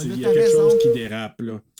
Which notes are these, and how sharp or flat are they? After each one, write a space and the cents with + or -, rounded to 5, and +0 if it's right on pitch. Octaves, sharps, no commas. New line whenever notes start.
A#4 -15